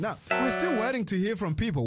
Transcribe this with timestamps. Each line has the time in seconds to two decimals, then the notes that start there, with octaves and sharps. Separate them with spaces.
0.31 F#3 C4 A#4 E5 A5
0.45 D5